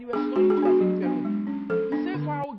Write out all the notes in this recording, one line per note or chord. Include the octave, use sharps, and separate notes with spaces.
B3 D4 G#4
G#3 F#4
G#4
D4
B3 F#4
F#3
B3 D4
G#3
C#4
F3 A4
B3 D4
D3